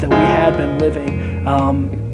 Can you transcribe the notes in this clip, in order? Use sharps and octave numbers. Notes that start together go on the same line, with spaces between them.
F3 G#3 E4